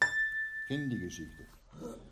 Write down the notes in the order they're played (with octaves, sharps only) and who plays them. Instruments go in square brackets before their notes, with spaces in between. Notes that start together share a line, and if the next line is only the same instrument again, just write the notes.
[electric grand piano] A6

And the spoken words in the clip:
Kennen die Geschichte.